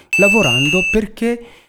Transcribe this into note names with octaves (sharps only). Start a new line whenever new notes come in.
E7
F7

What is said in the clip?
lavorando perché